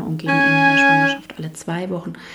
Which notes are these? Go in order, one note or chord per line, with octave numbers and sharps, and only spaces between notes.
C#4 G#5